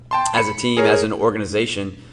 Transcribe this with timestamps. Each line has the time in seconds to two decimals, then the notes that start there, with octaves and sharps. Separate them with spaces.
0.11 G5 A5 C6
0.35 B5 C#7
0.77 G#4 A#4 C#5